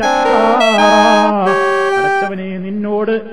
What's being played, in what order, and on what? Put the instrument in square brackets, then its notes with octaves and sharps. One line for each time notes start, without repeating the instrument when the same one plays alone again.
[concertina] C4 D4 [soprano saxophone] G#5
[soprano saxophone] A#4
E5
[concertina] D#4 [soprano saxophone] G#5
[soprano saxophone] G4 [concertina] C#5
[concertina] G5